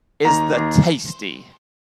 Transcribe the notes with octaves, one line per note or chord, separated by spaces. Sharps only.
D#2 D#3 A#5
D#2 D#3